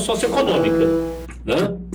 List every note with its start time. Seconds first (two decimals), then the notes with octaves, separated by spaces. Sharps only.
0.24 E2
0.31 F2
0.38 A2
0.46 D#3
0.53 E3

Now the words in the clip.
socioeconômica, né?